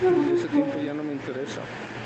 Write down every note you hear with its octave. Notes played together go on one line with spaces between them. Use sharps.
F#4
F4
D4
F4
D4
C#4